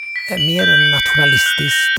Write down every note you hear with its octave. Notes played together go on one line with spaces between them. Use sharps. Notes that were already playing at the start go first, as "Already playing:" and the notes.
Already playing: D7
B6
F#7
G6
C#7
A#6
F7
F#6
A#6